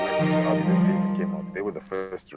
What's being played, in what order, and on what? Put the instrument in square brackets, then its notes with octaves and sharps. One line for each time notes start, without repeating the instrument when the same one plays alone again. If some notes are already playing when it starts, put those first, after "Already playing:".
Already playing: [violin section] D#4 G4 A#4 D#5
[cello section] D#3 F3
F3 G3